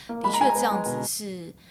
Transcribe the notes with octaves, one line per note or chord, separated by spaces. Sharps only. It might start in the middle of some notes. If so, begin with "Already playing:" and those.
A#3
G#3 B5
A#5
G#3 G#5
A#5
B3
G#3
B2